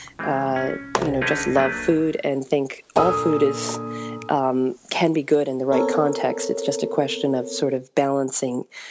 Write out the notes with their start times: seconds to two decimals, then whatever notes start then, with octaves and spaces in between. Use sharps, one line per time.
0.19 E3 G#3 C4
0.56 C#4
0.96 C2
1.21 D3 C#4 D#4 G#4 A#4 B4
1.56 F#3 A3 A#3 D4 B4
2.96 A#2 D3 G#5 D#6 E6
5.72 B3 C4 A4 A#4 C#5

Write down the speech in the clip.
uh, you know, just love food and think all food is um, can be good in the right context. It's just a question of sort of balancing